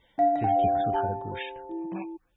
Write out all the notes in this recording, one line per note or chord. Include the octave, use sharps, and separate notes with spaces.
D4 F5
F5
G5
G4 C5
G4 A5
C5
E4